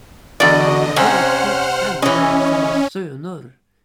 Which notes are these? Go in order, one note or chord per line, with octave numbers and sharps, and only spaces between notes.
E2 D3 F#4 D5 D#5
C3 C#4 C5 F#5 F6
E3 C#4 D#5